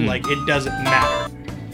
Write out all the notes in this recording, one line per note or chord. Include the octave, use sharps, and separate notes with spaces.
D#6
G5
E4 E5 B5 C6
D5